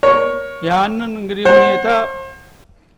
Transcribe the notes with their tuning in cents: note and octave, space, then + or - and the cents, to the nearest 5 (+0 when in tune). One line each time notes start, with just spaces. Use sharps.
A#4 +20 C#5 +0
C5 +35 F#5 +0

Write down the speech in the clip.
ያንን እንግዲህ ሁኔታ